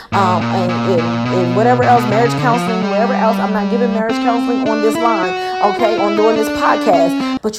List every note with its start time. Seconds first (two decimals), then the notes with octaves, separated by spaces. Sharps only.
0.13 A2
0.41 A#2
0.69 A#2
0.98 A#2
1.25 B2
1.82 A#2
1.97 B2
2.11 C3
2.25 C#3
2.39 D3
2.53 F3
2.68 F#3
2.82 G3
4.10 C4
4.66 D4
4.95 E4
5.23 F#4
5.80 F4
5.98 E4
6.18 D#4
6.36 D4
6.94 C#4
7.21 C4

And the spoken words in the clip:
um, and, and, and whatever else, marriage counseling, wherever else. I'm not giving marriage counseling on this line, okay, on during this podcast, but